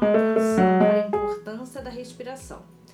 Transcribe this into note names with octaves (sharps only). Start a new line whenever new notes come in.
G#3
A3
A3
F#3
G#3
G#4